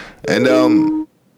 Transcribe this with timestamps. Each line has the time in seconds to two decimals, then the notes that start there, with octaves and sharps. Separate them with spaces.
0.24 A4
0.32 B4
0.40 G#4
0.47 D#4